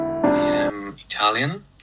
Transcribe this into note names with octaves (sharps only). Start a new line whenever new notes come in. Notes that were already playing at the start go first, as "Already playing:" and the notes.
Already playing: E1 D3 E4
C#2 C3 F3 D4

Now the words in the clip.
I am Italian.